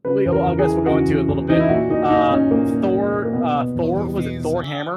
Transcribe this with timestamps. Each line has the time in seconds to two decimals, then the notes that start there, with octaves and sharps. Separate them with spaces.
0.05 C#3 B4
0.26 E2
0.33 A#4
0.46 E2
0.59 G#4
0.66 E3
0.86 C#3 F#4
1.08 E2
1.28 E2
1.49 E3 D#4
1.60 E4
1.69 A#2 F#4
1.90 A#2 D#4
2.10 A#2 D#4
2.30 A#2 C#4
2.51 A#2 A#3
2.73 A#2
2.93 A#2
3.14 A#2
3.25 A#3
3.33 B2 B3
3.55 B2
3.75 E2
3.96 E2
4.17 B2
4.36 B2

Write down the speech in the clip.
We, well, I guess we'll go into it a little bit. Uh, Thor. Uh, Thor was it Thor Hammer?